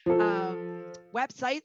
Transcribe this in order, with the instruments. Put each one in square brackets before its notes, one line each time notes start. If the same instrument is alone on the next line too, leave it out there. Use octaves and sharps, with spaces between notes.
[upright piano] F3 A4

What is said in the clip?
um, website.